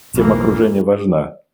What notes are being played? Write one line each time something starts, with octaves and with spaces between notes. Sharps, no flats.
B1 F2 E3 A#3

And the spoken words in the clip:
тема окружения важна.